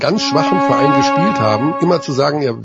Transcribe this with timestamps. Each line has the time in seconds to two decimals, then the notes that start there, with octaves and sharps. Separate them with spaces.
0.17 C#4 C#5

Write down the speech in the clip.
ganz schwachen Verein gespielt haben, immer zu sagen, ja,